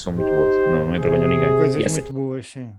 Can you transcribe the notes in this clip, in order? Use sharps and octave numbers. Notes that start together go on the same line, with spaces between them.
D#4 G4 C5
C3 G#4